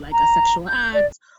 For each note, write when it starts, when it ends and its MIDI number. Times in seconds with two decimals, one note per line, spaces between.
0.12 0.55 82
0.67 0.92 91
0.94 1.06 74